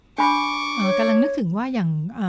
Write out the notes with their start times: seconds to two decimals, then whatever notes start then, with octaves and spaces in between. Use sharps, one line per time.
0.18 D4 B5 C#6 D6
0.83 C#5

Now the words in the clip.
กำลังนึกถึงว่าอย่าง